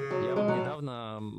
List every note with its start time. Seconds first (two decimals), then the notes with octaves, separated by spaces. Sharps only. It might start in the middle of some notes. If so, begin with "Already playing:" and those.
Already playing: C#3
0.11 F#3
0.35 B2 G#3
0.48 B2 F#3